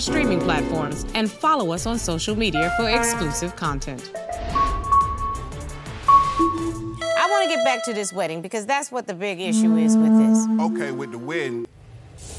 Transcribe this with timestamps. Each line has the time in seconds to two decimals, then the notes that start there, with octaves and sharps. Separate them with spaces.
0.07 C#2 B2 B3 C#4
2.55 F5
2.92 A#3
4.15 E5
4.29 F5
4.55 C#6
4.92 C#6
6.08 C#6
6.39 E4
7.01 E5
9.44 A3
10.70 F4